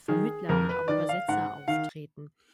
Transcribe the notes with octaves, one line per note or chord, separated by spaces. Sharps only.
D#3 G#4
F2 A#4
B4
D#3 D5
F5
G#2 F#5
D#3 F5